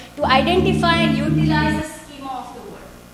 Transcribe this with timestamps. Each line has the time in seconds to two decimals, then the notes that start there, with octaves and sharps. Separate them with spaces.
0.21 D#2 D#3 A3 C#4
0.56 D#2 D#3 A3 C#4
0.91 D#2 D#3 A3 C#4
1.26 D#2 D#3 A3 C#4
1.60 D#3 G#3 D#4 A4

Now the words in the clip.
to identify and utilize the schema of the world,